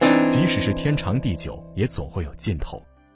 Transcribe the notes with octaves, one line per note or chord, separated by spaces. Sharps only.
E3 C4 D4 D#4